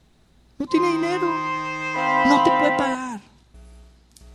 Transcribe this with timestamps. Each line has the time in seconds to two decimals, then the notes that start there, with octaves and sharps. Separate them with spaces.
0.70 D#3 C5 C6
1.95 C4 F5 B5